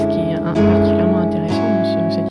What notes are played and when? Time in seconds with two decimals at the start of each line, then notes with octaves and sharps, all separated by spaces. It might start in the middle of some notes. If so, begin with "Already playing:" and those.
Already playing: F#2 D3 G#3 C#4 E4
0.55 F#2 D3 G#3 C#4 E4
1.48 G#2 F#3 C#4 E4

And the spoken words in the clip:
ce qui est particulièrement intéressant dans cette